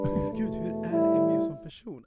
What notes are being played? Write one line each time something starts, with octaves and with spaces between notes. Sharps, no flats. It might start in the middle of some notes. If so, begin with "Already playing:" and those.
Already playing: G3 D4 B4
E2 B2 A3
A2 G3 E4